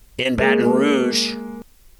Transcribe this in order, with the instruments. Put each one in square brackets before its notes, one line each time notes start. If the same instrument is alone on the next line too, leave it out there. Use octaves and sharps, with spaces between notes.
[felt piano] G#3 A#3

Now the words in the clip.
in Baton Rouge.